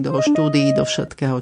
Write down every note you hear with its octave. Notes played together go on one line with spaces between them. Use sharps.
C5
D#5
D4
D#5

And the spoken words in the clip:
do štúdií, do všetkého,